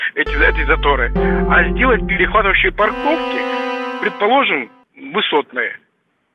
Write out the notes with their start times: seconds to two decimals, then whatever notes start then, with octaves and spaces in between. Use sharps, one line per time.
0.26 G1 A4
1.16 F3 F#3 G4
1.98 D1
2.84 B3 C4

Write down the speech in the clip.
эти, эти заторы. А сделать перехватывающие парковки, предположим, высотные,